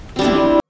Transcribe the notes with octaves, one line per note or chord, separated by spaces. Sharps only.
G3 C4 D4 E4